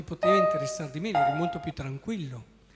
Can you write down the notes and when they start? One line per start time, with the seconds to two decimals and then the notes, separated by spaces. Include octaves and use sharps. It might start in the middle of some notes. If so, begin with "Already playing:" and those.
0.23 D#5
1.15 F5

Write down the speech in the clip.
poteva interessare di meno, eri molto più tranquillo.